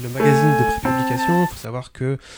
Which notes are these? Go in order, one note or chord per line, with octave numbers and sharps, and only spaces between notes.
A3 G#5
C4 A5
A5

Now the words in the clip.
le magazine de prépublication. Il faut savoir que